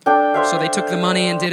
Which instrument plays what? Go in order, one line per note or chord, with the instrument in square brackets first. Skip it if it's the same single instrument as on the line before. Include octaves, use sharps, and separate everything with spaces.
[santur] D4 A4 G5
A4 C5 E5 F5
C5